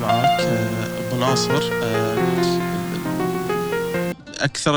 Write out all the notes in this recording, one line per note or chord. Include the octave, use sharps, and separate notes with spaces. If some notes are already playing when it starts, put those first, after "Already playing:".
Already playing: A#2 F3
F5
F5
A#2 F3 C5
A#2 F3 G#4
A#4
A#4
G#4
C3 F3 F#4
F4
F4
C3 F3 D#4
F#4
F#4
G#4
A#4
F3 C5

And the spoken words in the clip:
معاك أبو ناصر أكثر